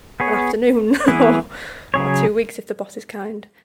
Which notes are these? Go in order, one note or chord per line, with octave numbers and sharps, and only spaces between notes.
B3 G#4 C#5
E3 B3 E4 G#4
C#3 F#3 C#4 G#4 C#5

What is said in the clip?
an afternoon or, or two weeks if the boss is kind.